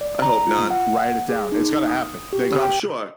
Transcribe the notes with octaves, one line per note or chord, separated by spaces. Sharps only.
D5
A#5
F4
F#5
G#4
D#4
D#6
G4
G5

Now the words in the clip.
I hope not. Write it down. It's going to happen. They got I'm sure.